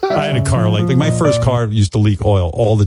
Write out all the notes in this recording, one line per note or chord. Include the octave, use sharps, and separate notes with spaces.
G3 E5
C#3
F3
F3
A#2 D#5
A#2 D5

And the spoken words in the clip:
I had a car like like my first car used to leak oil all the